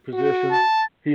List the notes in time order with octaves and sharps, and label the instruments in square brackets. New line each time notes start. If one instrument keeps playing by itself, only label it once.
[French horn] F#4
[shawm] A5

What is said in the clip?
position. He